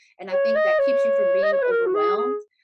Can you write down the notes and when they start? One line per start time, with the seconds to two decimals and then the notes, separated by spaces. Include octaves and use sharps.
0.32 C#5
0.56 D#5
0.79 C#5
1.43 D#5
1.52 C#5
1.62 B4
1.71 A#4
1.86 F#4
1.94 G#4
2.17 G#4